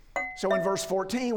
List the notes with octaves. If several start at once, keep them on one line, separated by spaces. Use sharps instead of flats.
F#5
E5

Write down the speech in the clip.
So in verse 14,